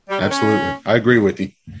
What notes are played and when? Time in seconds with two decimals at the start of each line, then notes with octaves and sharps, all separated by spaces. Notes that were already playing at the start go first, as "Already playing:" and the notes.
0.09 G3
0.20 D#3
0.31 C#4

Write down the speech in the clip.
absolutely. I agree with you.